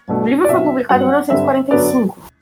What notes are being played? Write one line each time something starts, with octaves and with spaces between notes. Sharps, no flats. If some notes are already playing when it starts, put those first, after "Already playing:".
C2 B2 A3 D4
D5
B2 F#3 C4 E5
G2 F#3 B3 F#5
G2 D3 G3 C4 E5
F#2 D3 F#3 B3 D4 D5